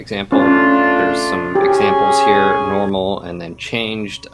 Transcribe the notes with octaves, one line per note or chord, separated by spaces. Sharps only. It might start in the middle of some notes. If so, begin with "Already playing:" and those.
A3 C#4 D4 F4
C#4 G4 G#4 G#5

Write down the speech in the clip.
Example, there's some examples here, normal and then changed.